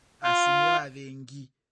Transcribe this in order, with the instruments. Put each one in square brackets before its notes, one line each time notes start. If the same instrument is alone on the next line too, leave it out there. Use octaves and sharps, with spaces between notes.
[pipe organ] F4